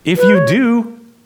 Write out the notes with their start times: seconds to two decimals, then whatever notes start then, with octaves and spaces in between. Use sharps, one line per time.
0.17 B4
0.35 C#5